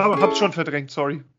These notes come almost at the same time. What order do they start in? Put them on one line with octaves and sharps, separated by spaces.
C#4 G#4 A4 E4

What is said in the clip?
Aber hab's schon verdrängt, sorry.